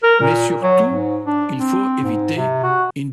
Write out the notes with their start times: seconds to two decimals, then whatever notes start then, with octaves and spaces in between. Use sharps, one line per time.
0.03 A#4
0.21 A#2
0.63 F#3
0.90 G#2
1.26 D4
1.59 C4
2.03 G#2
2.37 C3
2.63 F#4